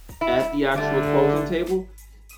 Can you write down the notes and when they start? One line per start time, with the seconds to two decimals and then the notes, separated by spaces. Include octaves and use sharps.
0.21 E4
0.75 D3 G3 A3